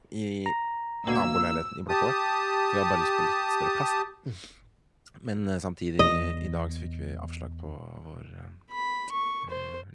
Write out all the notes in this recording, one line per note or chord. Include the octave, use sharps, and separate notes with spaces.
A#5
D2 B2 A#3 E6 G#6
G4 A5 D#6
E2 D#5
B5
C#6
C5